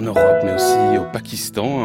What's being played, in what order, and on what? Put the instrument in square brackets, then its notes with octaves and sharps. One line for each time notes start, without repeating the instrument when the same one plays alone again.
[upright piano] B4 E5
[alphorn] F#4